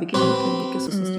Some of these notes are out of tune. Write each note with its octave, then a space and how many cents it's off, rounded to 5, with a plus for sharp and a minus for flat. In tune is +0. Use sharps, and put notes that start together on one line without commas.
C4 +0 G4 -40 B4 +0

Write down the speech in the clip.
wirklich notwendig. Also sonst mhm.